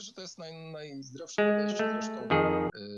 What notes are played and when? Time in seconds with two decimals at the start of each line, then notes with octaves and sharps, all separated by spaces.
1.38 G#3
1.79 A3
2.30 F2 D#3 G#4